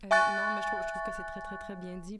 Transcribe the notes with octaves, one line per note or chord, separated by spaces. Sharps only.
E5 G#5 C#6 F#6 A6